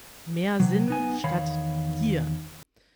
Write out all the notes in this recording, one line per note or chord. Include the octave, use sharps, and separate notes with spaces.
C3 F#3
B3 D#4 G#5
E2 D#3 C#5 F5 B5